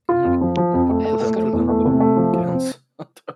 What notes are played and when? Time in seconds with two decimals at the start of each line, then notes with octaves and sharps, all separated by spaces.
0.09 F4
0.25 F2
0.41 F3
0.57 F3
0.74 F2
0.90 A3
1.05 A3
1.20 A3
1.36 A3
1.53 E2
1.69 A3
1.85 C3
2.00 A3
2.17 F3
2.33 F3
2.49 C4